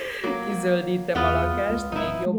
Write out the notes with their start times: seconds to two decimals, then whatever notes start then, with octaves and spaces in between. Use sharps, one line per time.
0.23 F#3 A#3
1.15 E2 B3 F4 F#5
1.69 C#2
1.92 D1 D#4 E4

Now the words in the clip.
kizöldítem a lakást még jobban.